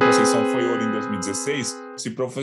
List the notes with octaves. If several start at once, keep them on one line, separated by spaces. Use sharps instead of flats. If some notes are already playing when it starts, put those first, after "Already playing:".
C4 G#4 B4